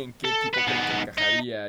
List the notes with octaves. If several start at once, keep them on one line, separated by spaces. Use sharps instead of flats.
A4
B4 F#5
G#2 B3
D#4